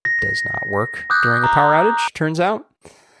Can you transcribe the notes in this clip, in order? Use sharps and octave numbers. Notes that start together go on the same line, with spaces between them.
A#6
D6 D#6 F#6 G6
A#5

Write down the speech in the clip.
does not work during a power outage, turns out.